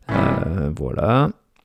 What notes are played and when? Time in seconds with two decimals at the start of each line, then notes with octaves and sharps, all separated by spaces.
0.09 E3
0.11 C#4
0.14 G3
0.17 C3